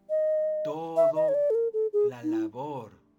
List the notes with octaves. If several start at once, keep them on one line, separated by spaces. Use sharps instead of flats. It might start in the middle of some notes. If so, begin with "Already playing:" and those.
D#5
E5
D#5
C#5
D5
A4
A#4
A4
G#4
D#4
E4